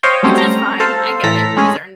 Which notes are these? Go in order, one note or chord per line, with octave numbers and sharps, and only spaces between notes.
C5 C#5 D#5 F5 G5
F#3 G3 A3 C4 C#4
A#5
A4 C5 F5
A2 E3 A4 A#5 B6
G#3 C#4 G#4